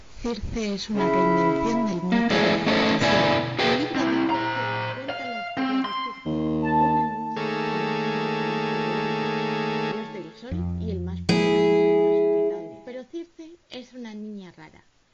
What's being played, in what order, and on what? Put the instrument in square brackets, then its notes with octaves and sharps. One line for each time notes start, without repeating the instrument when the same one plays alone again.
[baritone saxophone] C#3 [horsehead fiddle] E4
[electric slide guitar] A#3
G#3 A3 C#4 D4 E4 G#4
A3 C#4 D#4 A4 C5 C#5
B2 D3 E4 D5 G#5
F#4 G#4 B4 G5
[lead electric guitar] C4 E4
C5 A#5
F5
C4
C6
[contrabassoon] D#2
[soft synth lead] A5
[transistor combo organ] D#3 A3 A#3 G#4 A4 C#5
[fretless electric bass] F2
[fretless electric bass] F3 G#3 A#3 [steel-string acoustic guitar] E4 G#4